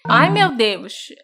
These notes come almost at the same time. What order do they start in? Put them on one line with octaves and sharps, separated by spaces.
E3 A#3 D4 D#3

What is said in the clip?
Ai, meu Deus.